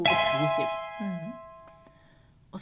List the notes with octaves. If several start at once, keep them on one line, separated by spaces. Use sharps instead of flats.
E5 G#5 C6